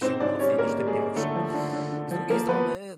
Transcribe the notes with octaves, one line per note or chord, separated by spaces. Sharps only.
G#2 C4 C5
G#2 D4 D5
G3 C#4 C#5
G#2 A#3 A#4
G3
G#3 G#4
A#3
D3 A3 A4
F3
D3
D3
D3
F3
F3 A#3 A#4
F3 B3 B4